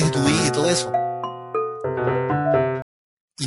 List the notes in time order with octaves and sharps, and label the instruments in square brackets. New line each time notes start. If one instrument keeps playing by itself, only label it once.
[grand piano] C3 [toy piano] C6
[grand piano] B2
A2
[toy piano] A4
[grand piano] B2
[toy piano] C5
F5
C6
A4
[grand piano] C3 [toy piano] B4
[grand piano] B2
C3
[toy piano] B4
[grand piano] D3
[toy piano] E5
[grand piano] C3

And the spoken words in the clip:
es de tu vida y todo eso. Y